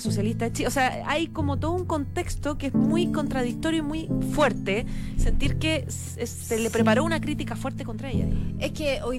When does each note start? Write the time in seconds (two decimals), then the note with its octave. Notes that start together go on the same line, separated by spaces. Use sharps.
0.05 A2 E3 A3
1.39 F#2 C#3 E3
2.74 C3 E3 A3 D4
4.09 C3 F3 G#3 C4
5.44 F2 C3 E3
6.78 A2 E3 A3
8.13 F2 C3 E3 G#3